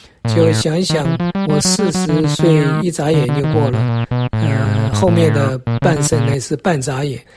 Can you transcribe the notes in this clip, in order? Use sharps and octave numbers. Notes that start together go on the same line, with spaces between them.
A#2
A2
D#3
E3
F3
G3
G3
F#3
G3
F#3
E3
D3
D#3
D3
D3
D#3
A2
A#2
A2
B2
A#2
B2
A2
G#2
A2
G#2
A2
A#2
C#3
D3
A#2